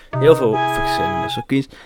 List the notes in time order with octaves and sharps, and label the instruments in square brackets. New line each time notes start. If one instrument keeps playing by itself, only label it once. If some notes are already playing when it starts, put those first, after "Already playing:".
[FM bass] C3 [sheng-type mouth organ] D#4
[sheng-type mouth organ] E4 G#4 [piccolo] G#5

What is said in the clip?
heel veel verschillende circuits.